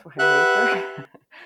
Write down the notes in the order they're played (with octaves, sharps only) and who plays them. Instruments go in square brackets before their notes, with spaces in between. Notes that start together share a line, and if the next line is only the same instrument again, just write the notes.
[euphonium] G4 [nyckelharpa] B4 [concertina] E5 F#5 F#6